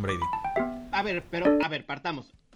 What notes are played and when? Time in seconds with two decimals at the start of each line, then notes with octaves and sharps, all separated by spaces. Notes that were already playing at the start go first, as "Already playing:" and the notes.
0.09 D6
0.22 B5
0.33 A5
0.45 G5
0.56 B3 G4 E5
1.45 D4 A4 D5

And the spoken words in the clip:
Brady. A ver, pero, a ver, partamos.